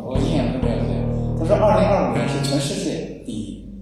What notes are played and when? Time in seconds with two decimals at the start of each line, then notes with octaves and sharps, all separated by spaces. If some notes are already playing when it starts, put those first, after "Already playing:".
0.15 D#1
0.62 D#1
2.15 C#3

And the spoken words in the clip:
我一眼都没有实现。他说，二零二五年是全世界第一